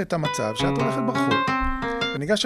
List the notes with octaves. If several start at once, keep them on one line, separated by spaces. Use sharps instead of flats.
B4
C#3
C3
C#4
C5
C4
A#3
F5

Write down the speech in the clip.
את המצב שאת הולכת ברחוב, וניגש